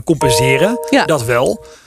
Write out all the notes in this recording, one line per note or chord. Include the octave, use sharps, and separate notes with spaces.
A#4 D#5 A#5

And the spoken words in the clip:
compenseren. Ja. Dat wel.